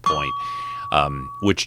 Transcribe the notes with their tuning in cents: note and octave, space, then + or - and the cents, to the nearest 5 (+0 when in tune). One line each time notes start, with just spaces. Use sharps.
C#6 +35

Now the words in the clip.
point um, which